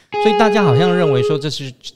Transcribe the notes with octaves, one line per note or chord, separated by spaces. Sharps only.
G#4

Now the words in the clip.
所以大家好像认为说这是